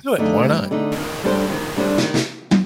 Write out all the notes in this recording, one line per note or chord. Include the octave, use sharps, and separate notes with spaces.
D3 A3 D#4
G2
D3 A3 D#4
D#3
G3 D4 A4 C5
D#3
G3 D4 A4 C5
D#3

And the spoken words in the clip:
do it. Why not?